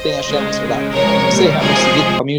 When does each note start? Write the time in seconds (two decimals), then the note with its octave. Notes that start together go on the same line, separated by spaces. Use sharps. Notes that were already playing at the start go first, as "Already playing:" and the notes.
Already playing: C5 D#5
0.25 C#3 G#3
0.59 C#3 G#3
0.93 C3 F3 G#3 A#4 C#5
1.27 A#2 G3
1.61 C3 F3 G#3 G#4 C5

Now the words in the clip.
têm Hashem ao seu lado. Se você realmente seguir com o caminho